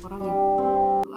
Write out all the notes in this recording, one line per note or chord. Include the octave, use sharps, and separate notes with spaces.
G3
C4